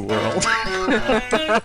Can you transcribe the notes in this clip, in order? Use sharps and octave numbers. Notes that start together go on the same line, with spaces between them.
G#2
A3
F#3
A2
B3
D#4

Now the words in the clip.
World.